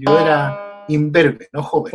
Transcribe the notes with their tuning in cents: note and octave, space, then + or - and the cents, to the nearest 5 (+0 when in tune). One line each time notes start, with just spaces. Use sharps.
G#3 -40